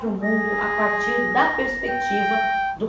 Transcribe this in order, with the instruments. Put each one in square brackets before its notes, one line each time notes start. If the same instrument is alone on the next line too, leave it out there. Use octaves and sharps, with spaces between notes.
[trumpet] G#4 [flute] A#6
[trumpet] G5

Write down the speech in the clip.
para o mundo a partir da perspectiva do